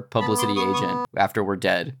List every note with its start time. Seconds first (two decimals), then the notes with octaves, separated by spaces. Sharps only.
0.20 B3 A5 B5
0.38 C6 D6
0.56 B3 C#6 D#6
0.74 C#6 D#6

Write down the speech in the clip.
publicity agent after we're dead.